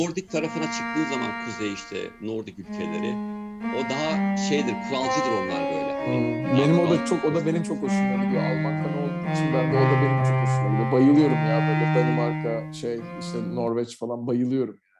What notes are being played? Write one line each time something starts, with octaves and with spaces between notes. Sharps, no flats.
A#3
G#3
A#3
G3
A#3
C4
C#4
D#4
C#4
A#3
G#3
G3
D#3
F3
D#3
C3
C3
C3
D#3
F3